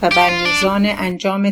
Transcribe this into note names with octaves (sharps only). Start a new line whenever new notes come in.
G4
F4
D4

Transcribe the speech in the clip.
و بر میزان انجام